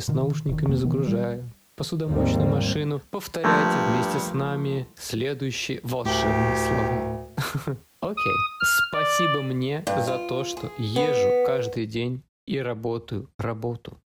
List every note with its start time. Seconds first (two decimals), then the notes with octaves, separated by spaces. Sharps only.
0.08 A#2 D3 D#3
0.49 E1 D#3
0.69 F2 C3 A#3
0.85 B2 D#3 E3 B3
1.07 G3
2.09 D#2 G#2 F3 G3 A#3 C4
3.44 G2 F3 A3 A#3
6.06 D2 A2 G4 A#4
8.17 D#6
8.60 F6
8.94 D5
9.87 G2
10.07 F4
10.57 G#4
10.96 B3